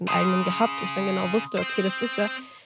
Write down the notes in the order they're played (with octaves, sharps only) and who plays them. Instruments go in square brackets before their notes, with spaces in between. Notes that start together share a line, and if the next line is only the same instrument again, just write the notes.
[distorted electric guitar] C#3 [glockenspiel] C6 D#6
[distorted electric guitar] C4 C5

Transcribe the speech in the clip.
einen eigenen gehabt, wo ich dann genau wusste, okay, das ist er